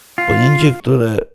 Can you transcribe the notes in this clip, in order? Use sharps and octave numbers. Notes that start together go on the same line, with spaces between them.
F4